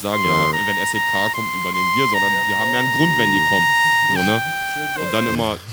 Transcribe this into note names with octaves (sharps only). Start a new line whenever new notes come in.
C6
A#5
A#5
C6
C6
A#5
G5
C5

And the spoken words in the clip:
sagen, ja, wenn SEK kommt, übernehmen wir, sondern die haben ja einen Grund, wenn die kommen. So, ne? Und dann immer